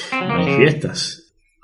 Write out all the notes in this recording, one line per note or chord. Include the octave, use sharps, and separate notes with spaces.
C4
F#3
A#3
D#3
C#3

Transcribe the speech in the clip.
manifiestas.